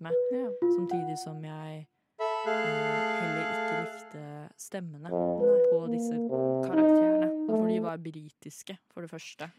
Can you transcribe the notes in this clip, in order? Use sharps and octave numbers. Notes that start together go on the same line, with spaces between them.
B4
F4
F#5
A4 E5 B5
A3 G#4 A4 F5 F#6
F2
B4
A#3
C3
D#4
A3